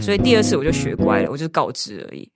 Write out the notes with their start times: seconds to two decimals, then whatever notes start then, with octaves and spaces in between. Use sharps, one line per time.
0.19 G#2 B2 D#3 F3
0.68 A1 E2 C#3
0.98 G2 B2 E3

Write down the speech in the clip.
所以第二次我就学乖了，我就告知而已。